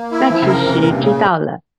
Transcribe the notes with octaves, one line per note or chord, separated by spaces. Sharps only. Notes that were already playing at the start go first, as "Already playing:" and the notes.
Already playing: A#3
E4
E3 F3
C#3
A#4
C#3
C3 E3
A#2
G2
C3
A#2 C#3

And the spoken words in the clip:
那其实知道了